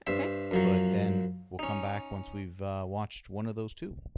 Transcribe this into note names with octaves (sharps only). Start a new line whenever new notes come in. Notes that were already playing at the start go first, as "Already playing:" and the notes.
G2 C5 E5
F#2 F3 F#3
C#4 D#4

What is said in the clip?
Okay. But then we'll come back once we've uh, watched one of those two.